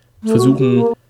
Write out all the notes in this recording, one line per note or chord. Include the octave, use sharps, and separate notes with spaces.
A3
F#4
G4
A#3